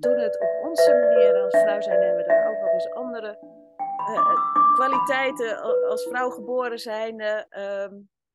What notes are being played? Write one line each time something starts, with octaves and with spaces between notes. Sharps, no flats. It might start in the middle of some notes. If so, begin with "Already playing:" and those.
B4 D5
B4 E5
B4 E5
D5
D5
B4
D4 E5
B4 D5
D4 E5
B4 E5
D4
D4
D4 G5
B5
D4 D6
E6
D4 D6
D4 B5
D4
B4
E4
E4